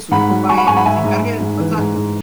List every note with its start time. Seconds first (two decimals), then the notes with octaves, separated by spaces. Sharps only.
0.11 G#2 F#5 B5
0.30 F#3
0.49 F#3 G#5 C#6
0.58 F#5 B5
0.67 G#2 G#5 C#6
0.76 F#5 B5
0.85 G#2 E5 G#5
1.04 G#2
1.22 G#2
1.41 G#2
1.59 E3
1.78 G#2
1.95 G#2